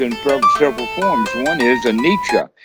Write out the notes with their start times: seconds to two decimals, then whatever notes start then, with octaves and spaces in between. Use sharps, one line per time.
0.11 A4
0.29 D4
0.42 D6
0.55 A3
0.78 A4
1.02 B4
1.26 C5
1.46 G5
1.60 A#5
1.86 A#4
1.98 B5
2.29 G#5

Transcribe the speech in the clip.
in several forms. One is anicca.